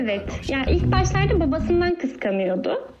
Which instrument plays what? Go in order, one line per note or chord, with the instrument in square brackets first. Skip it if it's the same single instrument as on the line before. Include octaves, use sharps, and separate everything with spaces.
[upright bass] F2
F2
D#2
B1
C3
D3
C#2
G#2
A3
G2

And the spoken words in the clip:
Evet. Ya ilk başlarda babasından kıskanıyordu.